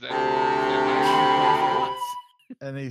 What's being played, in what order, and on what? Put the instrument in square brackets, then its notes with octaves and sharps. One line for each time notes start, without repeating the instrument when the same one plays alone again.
[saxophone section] D2 C3
[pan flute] B5